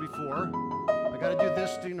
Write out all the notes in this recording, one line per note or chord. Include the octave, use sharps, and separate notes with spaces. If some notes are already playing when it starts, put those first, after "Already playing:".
Already playing: D#6 E6
E6
D#6
F#2 C#3 E3 G#3 B3 E6
B5
B5
D#5
D#5
C#5
D#5
F#5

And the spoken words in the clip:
before. I got to do this in